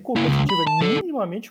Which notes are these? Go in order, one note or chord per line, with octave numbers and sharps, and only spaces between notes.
A#3 E4
C#2
B5
A5
D3 A4